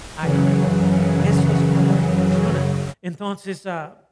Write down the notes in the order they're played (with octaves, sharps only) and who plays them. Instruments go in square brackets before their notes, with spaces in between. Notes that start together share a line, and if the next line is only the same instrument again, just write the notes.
[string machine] F#2 C#3 F#3 [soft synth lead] E3